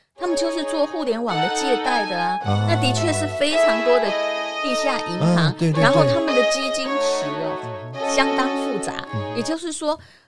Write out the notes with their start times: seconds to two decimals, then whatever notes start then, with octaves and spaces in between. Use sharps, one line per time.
0.19 D#4 G#4 C#5
1.30 D#4 A4 F#5
1.85 G#5
2.41 B3 F#4 A4 F#5
2.97 E5
3.52 A3 E4 G#4 E5
4.07 D#5
4.63 D#4 A4
5.73 C#4 G#4 C#5
6.28 D#5
6.84 A3 D#4 F#4 A4 C#5
7.40 C#5
7.95 C#4 F#4 A4 D#5
9.05 D#4 G#4 C#5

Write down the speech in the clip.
他们就是做互联网的借贷的啊，哦、那的确是非常多的。地下银行，嗯、对对对，然后他们的基金池哦，嗯、相当复杂。嗯、也就是说，